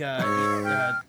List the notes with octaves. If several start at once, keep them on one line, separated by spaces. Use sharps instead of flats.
G#2 C#5 E6
G5 F6